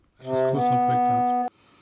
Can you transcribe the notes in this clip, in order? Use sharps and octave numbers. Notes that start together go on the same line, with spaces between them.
C3
B3